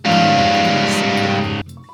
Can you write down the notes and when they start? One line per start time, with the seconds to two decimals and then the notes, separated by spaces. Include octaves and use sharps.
0.05 C#2 G#2 G3 F5